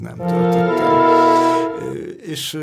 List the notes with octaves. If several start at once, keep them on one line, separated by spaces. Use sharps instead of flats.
F3 A4 A#4 F5
B2 E4